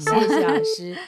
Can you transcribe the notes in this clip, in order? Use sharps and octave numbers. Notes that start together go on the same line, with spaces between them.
A4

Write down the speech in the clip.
谢谢老 师。